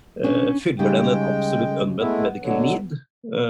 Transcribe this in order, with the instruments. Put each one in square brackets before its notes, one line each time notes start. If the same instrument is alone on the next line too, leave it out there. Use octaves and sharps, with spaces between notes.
[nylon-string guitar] C#4 D4 C#5
[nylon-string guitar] C#3 G3 D#4 [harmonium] G#3 G5
[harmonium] G#3 A3 E4 [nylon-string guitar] B3
[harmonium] B2 D3 F#3